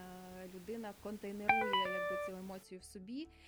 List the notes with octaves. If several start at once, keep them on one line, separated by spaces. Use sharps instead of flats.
G5
B4
B5
D5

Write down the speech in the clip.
людина контейнерує якби цю емоцію в собі,